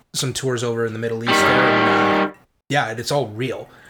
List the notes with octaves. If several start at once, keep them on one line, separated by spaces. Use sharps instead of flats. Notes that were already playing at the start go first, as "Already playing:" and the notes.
D#3 G3